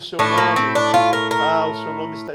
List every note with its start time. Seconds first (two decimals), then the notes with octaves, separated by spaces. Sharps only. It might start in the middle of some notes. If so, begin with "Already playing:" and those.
0.19 A2 A3 D4
0.38 A#3
0.56 C4
0.75 D4
0.94 F4
1.13 A#4
1.31 A#4